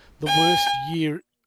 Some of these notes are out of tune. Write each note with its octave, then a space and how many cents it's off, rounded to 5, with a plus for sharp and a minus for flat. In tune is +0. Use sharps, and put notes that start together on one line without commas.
G#5 -40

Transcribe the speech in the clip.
the worst year